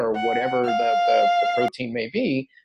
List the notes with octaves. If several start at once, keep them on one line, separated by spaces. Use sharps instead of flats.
F#5
F5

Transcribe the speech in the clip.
or whatever the, the, the protein may be,